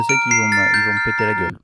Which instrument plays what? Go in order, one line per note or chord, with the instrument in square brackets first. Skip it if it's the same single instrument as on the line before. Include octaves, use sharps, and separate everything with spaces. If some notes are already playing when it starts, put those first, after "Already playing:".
Already playing: [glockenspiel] A#5
F6 D7
A#5 C7
F6 A6
A#5 G6
F6
A#5